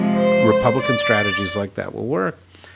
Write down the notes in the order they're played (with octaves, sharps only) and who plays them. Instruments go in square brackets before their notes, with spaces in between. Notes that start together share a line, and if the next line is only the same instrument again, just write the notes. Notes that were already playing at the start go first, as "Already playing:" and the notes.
Already playing: [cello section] C3 F3 G#3
[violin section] C5
D5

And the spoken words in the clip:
Republican strategies like that will work.